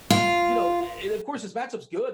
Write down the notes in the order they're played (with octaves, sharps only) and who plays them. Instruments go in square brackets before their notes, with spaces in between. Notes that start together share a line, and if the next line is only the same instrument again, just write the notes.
[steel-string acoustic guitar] F4